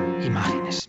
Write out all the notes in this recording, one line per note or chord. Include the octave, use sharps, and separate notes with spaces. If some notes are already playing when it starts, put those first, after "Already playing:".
Already playing: F#2 F3
F#2 F3 C6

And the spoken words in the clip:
imágenes.